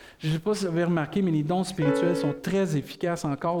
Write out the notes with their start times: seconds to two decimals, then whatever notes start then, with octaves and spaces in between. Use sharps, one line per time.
1.82 B4
1.85 C#4
1.89 A4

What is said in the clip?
Je sais pas si vous avez remarqué, mais les dons spirituels sont très efficaces encore